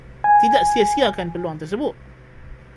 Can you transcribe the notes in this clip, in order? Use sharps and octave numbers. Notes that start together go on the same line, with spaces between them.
G#5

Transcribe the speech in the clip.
tidak sia-siakan peluang tersebut.